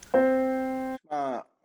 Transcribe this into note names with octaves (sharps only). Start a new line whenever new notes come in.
C4 C5